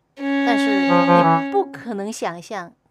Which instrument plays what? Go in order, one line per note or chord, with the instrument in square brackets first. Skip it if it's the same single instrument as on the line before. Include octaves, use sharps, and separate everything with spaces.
[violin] C#4
[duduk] F3
F3
E3